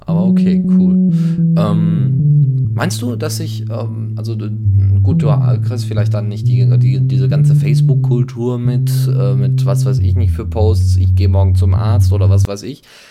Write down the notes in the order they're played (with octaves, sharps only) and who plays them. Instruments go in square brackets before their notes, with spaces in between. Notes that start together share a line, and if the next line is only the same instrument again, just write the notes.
[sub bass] E3
F#3
F#3
E3
E3
E3
C3
D3
C3
A2
G2
E3
D3
C3
B2
A2
A2
B2
C3
D3
D3
C3
C3
F#2
E2
F#2
A2
G2
F#2
G2